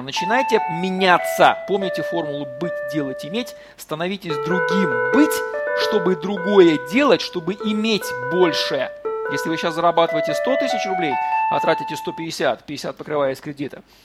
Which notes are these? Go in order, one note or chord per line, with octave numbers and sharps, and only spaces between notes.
A5
A5
F#5
F#5
E5
D5
D5
A4
B4
A4
B4
B4
A4
D5
B4
A4
B4
A4
B4
B4
D5
A4
B4
E5
D5
E5
F#5
F#5
A5
A5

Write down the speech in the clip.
Начинайте меняться. Помните формулу «быть, делать, иметь». Становитесь другим. Быть чтобы другое делать, чтобы иметь больше. Если вы сейчас зарабатываете 100 тысяч рублей, а тратите 150, 50 покрывая из кредита,